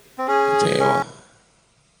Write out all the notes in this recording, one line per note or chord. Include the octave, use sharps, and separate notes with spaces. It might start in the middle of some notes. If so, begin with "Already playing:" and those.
C4
C#4 G#4
C#4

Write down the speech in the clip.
kecewa.